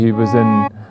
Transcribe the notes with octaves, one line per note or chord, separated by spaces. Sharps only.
C#4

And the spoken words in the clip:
He was in